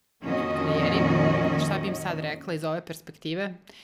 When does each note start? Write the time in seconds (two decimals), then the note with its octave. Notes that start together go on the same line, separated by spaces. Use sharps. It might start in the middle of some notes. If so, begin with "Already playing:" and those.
0.24 F2 A#2 D#3 C#4 F#4 D#5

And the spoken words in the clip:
YouTube karijeri, šta bi im sad rekla iz ove perspektive,